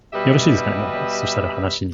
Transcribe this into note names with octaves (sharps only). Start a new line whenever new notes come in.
B2 G3 G4 B4 D#5 E5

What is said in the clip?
よろしいですかね、もう、そしたら話に。